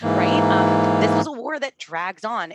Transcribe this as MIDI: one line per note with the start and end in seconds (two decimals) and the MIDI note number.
0.03 1.21 44
0.03 1.21 52
0.03 1.21 58